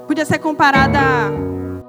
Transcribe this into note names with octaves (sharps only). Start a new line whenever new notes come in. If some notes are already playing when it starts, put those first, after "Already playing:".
D#2 A2 C#5 C#7
D3 A#4
F#2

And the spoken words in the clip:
Podia ser comparada